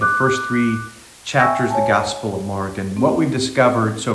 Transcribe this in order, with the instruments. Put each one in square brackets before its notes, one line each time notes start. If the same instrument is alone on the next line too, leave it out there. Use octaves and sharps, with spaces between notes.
[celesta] D6 F#6
[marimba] E5 G5 G#5 C#6 E6 A#6
C#5 G#5 A5
C4